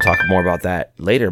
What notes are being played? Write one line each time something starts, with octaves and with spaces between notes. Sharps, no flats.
A6
D7
A6
G6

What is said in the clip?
talk more about that later.